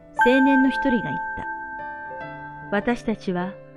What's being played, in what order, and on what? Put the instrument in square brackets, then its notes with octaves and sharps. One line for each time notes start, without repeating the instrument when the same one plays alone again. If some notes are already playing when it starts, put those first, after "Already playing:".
[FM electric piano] A5 G6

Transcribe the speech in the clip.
青年の一人が言った。私たちは